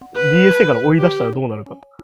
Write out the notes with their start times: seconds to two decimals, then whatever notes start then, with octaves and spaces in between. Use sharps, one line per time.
0.16 B4
0.98 G4